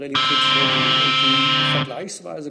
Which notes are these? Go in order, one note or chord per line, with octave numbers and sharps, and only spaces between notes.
D3 C4